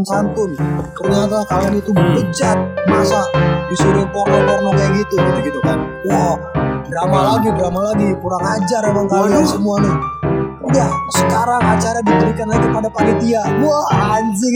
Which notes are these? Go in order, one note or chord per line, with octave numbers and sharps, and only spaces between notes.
D#2 D3 F#3 C5
D2 D3 F3
C#2 B2 G3 C5
E2 C#3 F#3
C#2 C#3 F#3 C5
F#2 C#3 F#3
D5
F#2 D#3 G3 C#5
C5
D2 D3 F3 C5
D2 C3 D#3 F#3
D2 D3 G3 C#5
C5
B4
C5
D2 D3 G3
D2 C#3 F#3 C5
C2 C3 D#3
D#2 D3 F#3
C#2 C3 D#3
D2 C#3 F#3 C#5
D5
A5
E2 B2 G3 G#5
F2 C#3 E3 G3
F#2 D3 F3 A5
A5
C2 B2 G3 B5
E2 B2 F#3
D2 C3 D#3 D6
C#6
D6
C#2 C3 E3 G3
D2 C#3 F3
C#6
F#2 C#3 F3 B5
F2 C3 F3
D#2 D#3 F#3 A#5
C#2 C3 E3 G3
F#2 D#3 G3 G#5
G2 D3 G3
C2 A#2 F#3 G5
G#5
A5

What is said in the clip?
santun. Ternyata kalian itu Hmm. bejat. Masa disuruh porno-porno kayak gitu, gitu-gitu kan. Wah, drama Hmm. lagi, drama lagi. Kurang ajar emang kalian Waduh. semua nih. Udah, sekarang acara diberikan lagi kepada panitia. Wah, anjing